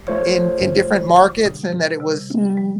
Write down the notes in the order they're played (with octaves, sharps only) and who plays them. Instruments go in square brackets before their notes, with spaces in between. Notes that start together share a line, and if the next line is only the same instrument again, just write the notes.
[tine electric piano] A3 F4 C5 C#5